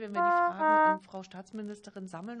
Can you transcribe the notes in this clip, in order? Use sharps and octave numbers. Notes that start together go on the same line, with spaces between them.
F4
D#4